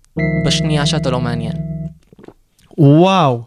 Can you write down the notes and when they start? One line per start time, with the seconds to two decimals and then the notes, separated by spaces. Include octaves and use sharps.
0.16 C#2 D#3 F3 E5 B6 C7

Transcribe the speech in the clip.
בשנייה שאתה לא מעניין. וואו.